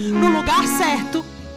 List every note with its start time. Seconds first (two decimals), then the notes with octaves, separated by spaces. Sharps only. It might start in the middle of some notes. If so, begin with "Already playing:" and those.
Already playing: G#3
0.12 F4
0.55 A#3 C#4
0.85 A#3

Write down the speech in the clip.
no lugar certo,